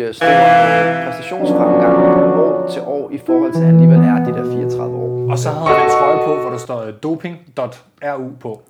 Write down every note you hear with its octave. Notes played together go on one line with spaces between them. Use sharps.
G#2 C3 E3 F5
D3 F3 F#3 B3 C#4 D4
E4
E3
B3
B2
F#4 A4 D#5 C#6